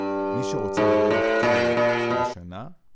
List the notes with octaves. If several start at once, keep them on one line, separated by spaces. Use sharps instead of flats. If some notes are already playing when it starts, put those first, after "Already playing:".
Already playing: G2
G#2
A2
A#2
A#2
B2